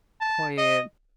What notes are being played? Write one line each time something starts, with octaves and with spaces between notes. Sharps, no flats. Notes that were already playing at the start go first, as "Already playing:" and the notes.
A5
D#5